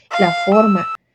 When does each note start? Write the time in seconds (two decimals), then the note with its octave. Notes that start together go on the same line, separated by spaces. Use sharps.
0.12 F5
0.54 E6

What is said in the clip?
la forma